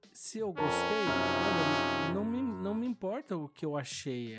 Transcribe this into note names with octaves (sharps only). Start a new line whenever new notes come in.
F2 C#4 A#4 A5
F#2 C3 F3 D#4 F6